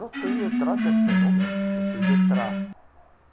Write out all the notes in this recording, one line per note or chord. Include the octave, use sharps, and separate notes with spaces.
C#4
B3
A3
B3
A3
F#3
G3
F#3
G3